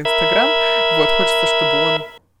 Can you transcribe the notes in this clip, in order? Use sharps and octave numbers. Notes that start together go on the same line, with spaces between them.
A#4 E5 B5 E6 G#6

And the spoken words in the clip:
Инстаграм, вот, хочется, чтобы он